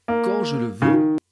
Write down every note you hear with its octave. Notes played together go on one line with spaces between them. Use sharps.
A#3
C#3
D#3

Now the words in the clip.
quand je le veux,